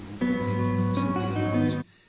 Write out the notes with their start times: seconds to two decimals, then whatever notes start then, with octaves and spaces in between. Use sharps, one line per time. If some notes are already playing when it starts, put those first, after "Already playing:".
0.21 F#3 B3
0.40 G#2
0.59 F#3
0.78 F#3
0.97 G#2 C#4
1.16 G#2 F#4
1.35 F#3 D#4
1.54 D#3 B3